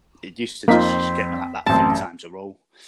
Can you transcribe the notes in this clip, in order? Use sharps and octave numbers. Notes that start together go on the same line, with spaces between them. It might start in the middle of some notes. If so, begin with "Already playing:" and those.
F2 A#3 C4 D#4 F4 B6
A1 F#2 C4 A5